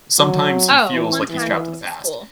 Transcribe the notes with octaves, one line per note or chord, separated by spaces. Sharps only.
F#3
E3
E3